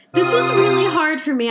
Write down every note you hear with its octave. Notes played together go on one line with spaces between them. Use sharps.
C3 F4 D#6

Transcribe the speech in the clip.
This was really hard for me.